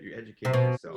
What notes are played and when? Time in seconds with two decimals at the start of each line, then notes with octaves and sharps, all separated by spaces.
0.45 C3
0.53 B2